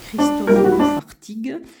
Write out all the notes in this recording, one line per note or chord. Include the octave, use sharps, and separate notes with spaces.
D4
B1 A#2 G3 A#4
G4
F#4
E4
D4